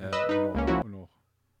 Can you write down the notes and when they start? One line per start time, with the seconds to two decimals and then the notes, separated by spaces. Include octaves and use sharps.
0.13 B4 D#5 E6
0.29 D#4 B4
0.55 C#2 A#3 C#4
0.67 F3 A#3 C#4 E4 F#4